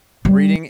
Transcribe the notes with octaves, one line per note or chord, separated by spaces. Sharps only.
G3